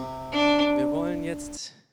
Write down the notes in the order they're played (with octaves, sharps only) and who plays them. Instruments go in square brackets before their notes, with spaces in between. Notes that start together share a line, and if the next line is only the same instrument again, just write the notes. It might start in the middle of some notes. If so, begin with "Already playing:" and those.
Already playing: [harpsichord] C3 C4
[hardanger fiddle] D4